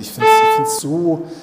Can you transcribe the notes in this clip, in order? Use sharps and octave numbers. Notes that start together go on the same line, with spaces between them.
A4